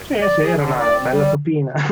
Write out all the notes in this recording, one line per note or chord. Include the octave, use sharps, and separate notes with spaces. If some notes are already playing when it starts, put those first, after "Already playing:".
D5
G#4
D3
D5
C4
G3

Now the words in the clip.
Sì, sì, era una bella topina,